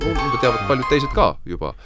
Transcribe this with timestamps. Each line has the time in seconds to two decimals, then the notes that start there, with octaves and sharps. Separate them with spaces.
0.01 A4
0.15 G4 C#6
0.43 D#5 F5
0.82 C6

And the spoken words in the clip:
teavad paljud teised ka juba.